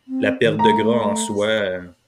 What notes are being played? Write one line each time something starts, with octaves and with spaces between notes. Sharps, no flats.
C4
D#3
A3 A#5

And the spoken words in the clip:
la perte de gras en soi, euh,